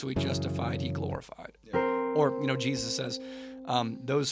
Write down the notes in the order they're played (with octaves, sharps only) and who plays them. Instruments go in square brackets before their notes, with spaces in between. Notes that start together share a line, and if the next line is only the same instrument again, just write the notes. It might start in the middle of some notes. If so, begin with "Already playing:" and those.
[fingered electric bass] F#2 C#3 E3
[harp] C4 A#4 C5